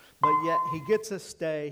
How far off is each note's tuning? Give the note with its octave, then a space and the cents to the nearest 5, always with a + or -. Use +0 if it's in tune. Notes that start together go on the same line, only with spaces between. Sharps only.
C6 -25